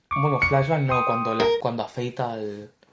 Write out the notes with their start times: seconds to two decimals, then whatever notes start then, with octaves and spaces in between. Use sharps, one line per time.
0.11 C#6 D6
0.42 C#7
0.89 G5 C6 D#6
1.40 A#4